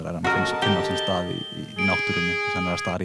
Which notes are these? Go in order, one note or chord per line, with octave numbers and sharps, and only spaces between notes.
F#4 A4 A#4 D#5 A5
G4 G7
G#4 D7